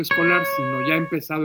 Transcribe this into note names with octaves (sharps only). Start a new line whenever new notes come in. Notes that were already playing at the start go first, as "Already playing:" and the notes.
C#5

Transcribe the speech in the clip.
escolar, sino ya ha empezado